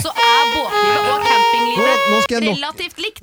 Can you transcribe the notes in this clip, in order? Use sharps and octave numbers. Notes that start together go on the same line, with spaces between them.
A#4
G#4
A#4
C#5